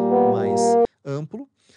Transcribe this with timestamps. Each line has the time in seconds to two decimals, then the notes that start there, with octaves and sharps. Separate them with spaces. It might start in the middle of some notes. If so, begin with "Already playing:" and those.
Already playing: A#2 G3 A#3
0.11 B3
0.41 A#3